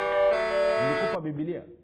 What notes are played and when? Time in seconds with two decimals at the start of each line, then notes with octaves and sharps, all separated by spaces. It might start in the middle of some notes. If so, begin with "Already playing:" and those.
Already playing: E3 G3
0.13 D5
0.31 F#3 A3 E5
0.50 D5
0.65 D5
0.69 E5